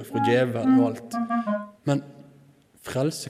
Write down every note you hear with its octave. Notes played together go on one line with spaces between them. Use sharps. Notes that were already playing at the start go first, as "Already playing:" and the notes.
C#4
C4
A#3
A#3
G#3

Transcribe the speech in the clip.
og fra djevelen og alt. Men frelse